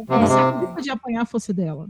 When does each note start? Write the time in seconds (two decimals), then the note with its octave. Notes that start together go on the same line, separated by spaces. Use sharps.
0.10 C3
0.19 G2
0.29 C3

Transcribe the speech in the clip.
É, se a culpa de apanhar fosse dela.